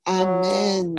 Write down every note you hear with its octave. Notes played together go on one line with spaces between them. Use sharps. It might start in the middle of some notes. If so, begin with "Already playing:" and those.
F#3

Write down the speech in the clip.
Amen.